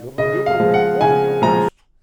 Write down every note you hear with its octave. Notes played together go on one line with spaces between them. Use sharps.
C#3 D#5
F5
F3 G#3
F#5
C#3 G#5
F3 G#3 A#5